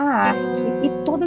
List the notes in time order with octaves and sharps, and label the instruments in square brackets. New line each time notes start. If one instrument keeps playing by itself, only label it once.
[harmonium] F#3 [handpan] B3 [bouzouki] C5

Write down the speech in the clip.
arte e toda